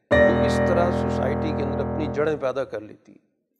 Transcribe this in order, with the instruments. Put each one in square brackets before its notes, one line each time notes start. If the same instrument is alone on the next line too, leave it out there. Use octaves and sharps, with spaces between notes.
[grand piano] E1 D5 A#6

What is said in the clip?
وہ اس طرح سوسائٹی کے اندر اپنی جڑیں پیدا کر لیتی ہے۔